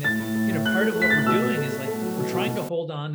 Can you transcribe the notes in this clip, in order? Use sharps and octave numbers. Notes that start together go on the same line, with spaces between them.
A2 A6
A2
A2
A2
A2 F#6
A3
A3
B6
A2 A6
F#6
B2 E6
B2
A3
A3
A3
F#3
B2
B2
B2